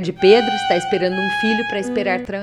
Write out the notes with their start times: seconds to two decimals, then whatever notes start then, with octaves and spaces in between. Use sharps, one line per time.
0.19 F#5 G5
1.13 G#5
1.81 B3